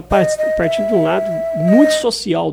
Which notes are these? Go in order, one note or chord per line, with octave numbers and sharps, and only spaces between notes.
D#5
D#5
E5
D#5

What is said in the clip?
partindo de um lado muito social